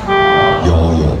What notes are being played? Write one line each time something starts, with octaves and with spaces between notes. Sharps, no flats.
G4